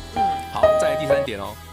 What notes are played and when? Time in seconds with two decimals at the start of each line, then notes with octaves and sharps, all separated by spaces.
0.16 G5
0.63 D#5
1.10 C#5